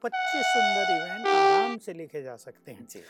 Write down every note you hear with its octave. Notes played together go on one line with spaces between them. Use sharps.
F#5
G4